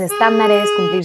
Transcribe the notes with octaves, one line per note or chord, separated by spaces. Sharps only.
G#4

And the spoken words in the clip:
estándares, cumplir